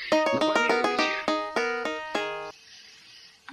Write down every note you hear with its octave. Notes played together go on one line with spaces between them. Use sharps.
D#4 D#5
C#5
D#4
A#4
B3 A#4
G#4
D#4 G4
D#4 G#4
B3 A#4
D#4
D#3 G#4